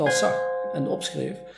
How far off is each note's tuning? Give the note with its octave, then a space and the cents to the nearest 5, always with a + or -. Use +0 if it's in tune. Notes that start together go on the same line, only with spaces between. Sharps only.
C5 -10 F5 +40 G#5 -15